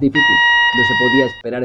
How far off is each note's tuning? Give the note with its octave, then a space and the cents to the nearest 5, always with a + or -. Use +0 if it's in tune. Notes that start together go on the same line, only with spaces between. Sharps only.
A#5 +35
A#5 +30